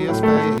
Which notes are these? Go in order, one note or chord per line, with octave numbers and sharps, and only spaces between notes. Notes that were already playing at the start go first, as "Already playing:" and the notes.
Already playing: F#3
A2
A3
A3